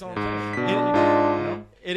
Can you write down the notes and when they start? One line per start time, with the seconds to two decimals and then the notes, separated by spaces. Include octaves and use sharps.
0.16 G#2
0.53 B2 D4 B6
0.94 G#2 F4 D#5